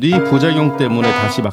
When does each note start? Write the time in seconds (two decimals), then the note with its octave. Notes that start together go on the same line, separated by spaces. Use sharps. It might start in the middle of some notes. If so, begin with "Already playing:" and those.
0.12 C#3 E4 A#4 D5 F5
0.73 A#3 D#4 B4
1.02 C3 E3 B3 F#5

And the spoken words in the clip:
뒤 부작용 때문에 다시